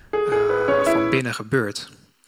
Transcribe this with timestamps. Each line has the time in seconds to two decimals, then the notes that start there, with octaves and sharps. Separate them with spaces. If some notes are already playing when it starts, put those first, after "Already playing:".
0.13 G#4
0.32 G#4
0.50 B4
0.68 C#4 C#5
0.81 C#5
0.86 E4 E5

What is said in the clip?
uh, van binnen gebeurt.